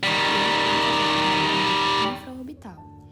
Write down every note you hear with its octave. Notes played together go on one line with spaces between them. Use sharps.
D#3 G3